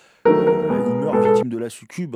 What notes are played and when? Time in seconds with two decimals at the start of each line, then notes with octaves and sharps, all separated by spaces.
0.25 D#3 F#3 A3 A#4
0.47 A#4
0.69 B2 G#3 B3
1.13 B2 G#3 B3 A4
1.25 A4